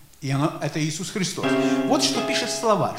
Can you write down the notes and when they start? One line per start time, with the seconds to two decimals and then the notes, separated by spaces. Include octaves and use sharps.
1.43 C#3 C4 C#4 G4 E5
2.15 G#4 E5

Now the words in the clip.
И оно, это Иисус Христос. Вот что пишет словарь.